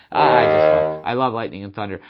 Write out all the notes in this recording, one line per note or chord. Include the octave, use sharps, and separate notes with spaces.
D#2